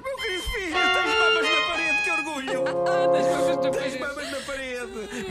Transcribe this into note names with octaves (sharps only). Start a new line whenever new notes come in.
C6
F#4 F5
A4 F6
D#5 C6
G#5
C#3 F3 C#4 C5